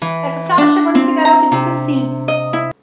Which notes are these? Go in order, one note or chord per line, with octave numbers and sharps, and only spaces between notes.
E3
D4
C4
A#5
C3
D#5
E4